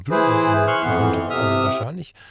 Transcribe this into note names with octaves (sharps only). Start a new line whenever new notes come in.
E3 E4 G#4 B4 C5
C6 C#6 F6 F#6
F2 E3 B3
C3 E5 D#6 F6